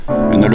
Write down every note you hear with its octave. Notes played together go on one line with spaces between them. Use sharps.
B2 A3 C4 D4
E4
C3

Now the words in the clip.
under